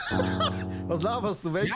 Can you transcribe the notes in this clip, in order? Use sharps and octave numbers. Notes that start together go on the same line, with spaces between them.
F#2 A2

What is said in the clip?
Was laberst du? Welches?